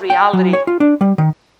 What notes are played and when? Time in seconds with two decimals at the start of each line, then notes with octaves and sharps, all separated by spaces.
0.10 G5
0.33 F#3
0.53 C#5
0.67 F4
0.80 D4
1.01 G3
1.18 D#3